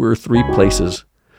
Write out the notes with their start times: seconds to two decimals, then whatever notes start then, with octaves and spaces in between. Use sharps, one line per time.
0.34 C#2 C#5 G#5 B5
0.48 D#4 F#4 G4
0.63 F#1 D#5